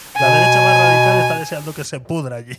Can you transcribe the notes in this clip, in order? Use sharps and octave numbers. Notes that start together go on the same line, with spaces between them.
B2 G#5